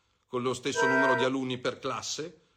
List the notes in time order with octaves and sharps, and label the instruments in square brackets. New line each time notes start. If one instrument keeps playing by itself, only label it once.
[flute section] A#4 B4 E5 G6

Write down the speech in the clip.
con lo stesso numero di alunni per classe,